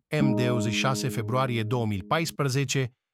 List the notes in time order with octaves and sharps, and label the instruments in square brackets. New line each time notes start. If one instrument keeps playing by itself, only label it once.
[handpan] G#3 D#4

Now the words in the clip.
M26 februarie 2014,